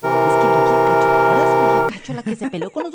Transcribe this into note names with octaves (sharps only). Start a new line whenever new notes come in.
C3 E3 A#4